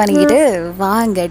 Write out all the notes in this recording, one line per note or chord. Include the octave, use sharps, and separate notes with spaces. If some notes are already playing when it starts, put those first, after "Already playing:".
D4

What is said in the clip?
பண்ணிக்கிட்டு வாங்க